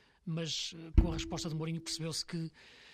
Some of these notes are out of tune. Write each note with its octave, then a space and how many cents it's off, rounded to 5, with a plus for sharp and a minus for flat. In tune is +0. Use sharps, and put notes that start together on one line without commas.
E4 -5